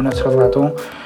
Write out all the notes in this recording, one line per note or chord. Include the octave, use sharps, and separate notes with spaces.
B4
C5
G4
B4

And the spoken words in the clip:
nuestro ratón,